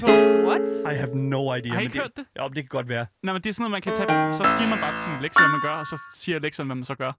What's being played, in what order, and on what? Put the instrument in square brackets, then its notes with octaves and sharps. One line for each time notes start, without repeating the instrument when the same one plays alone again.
[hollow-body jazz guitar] A3 C#4 G#4
[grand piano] A3
D#3 G5
A1 E6
C#6 F6 F#6 A6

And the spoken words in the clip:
på? What? I have no idea. Har I men ikke hørt det? Ja, det kan godt være. Nej, men det er sådan noget, man kan tage, så siger man bare til sin Alexa, hvad man gør, og så siger Alexa, hvad man så gør.